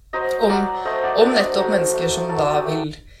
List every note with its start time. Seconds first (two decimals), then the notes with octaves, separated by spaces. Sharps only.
0.13 F#3 C5 D#5
0.49 F#3 D5 F#5
0.85 A3 C5 D#5
1.04 D5 F#5
1.21 D4 D5 F#5
1.39 C5 D#5
1.57 F#3 A4 C5
1.93 A3
2.29 F#3 F#4 A4
2.53 G4
2.65 A3